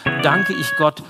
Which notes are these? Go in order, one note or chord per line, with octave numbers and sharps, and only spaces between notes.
C#3 E3 B3 C#5
D5
C#5
C#5